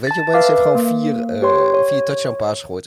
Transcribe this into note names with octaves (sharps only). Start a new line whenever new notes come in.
A5 A6
B4 E5 F5 D6
A#3
G4 C#5 C6
C#5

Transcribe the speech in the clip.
Weet je, Wentz heeft gewoon vier, eh vier touchdown passes gegooid.